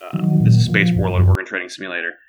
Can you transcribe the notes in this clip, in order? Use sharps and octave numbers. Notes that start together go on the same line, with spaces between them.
D#3 F#3
A#2
F3
F#2